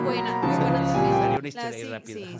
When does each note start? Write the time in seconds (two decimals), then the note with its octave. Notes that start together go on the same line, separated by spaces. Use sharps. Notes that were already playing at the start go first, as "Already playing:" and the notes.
Already playing: B2 F#3 A#3 B5
0.17 A#5
0.42 C#2 C#3 F3 A5
0.94 A#2 G3 C4 G#5
1.12 G5